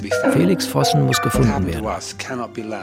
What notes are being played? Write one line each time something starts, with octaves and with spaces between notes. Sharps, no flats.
B4 D#5 F6
C4 C#4 D#4 C5 C#5
A#4 B4 F5 F#5
D6 F#6 A6 D7
G#1 G#3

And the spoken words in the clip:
Felix Vossen muss gefunden werden.